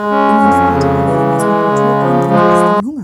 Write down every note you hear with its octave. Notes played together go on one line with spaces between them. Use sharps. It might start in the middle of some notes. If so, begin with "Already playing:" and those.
Already playing: G#3
C#4
F2
C#3
E3
G#3
C#3
F3
G#3